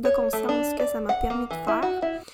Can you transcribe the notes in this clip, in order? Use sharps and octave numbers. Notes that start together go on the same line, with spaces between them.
C#5
A3
D4
D5
F#5
A#3
E3
E4
F#4
E4